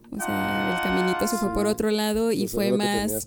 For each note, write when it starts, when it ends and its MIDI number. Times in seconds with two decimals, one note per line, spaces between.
0.20 1.36 62
0.20 1.36 63
0.20 1.78 65
0.20 1.36 78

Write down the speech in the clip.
O sea, el caminito se fue por otro lado y fue más.